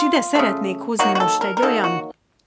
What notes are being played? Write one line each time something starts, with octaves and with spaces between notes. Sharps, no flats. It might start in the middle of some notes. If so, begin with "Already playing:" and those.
Already playing: F4
C#3 A3
D#3 F#3 A#3 F#4
F#4
A4
A#4
A#4
D#3 F#3 A#3 A4
F#4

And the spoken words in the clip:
ide szeretnék hozni most egy olyan